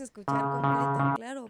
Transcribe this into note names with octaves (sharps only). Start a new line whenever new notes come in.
C#3
C#3
C#3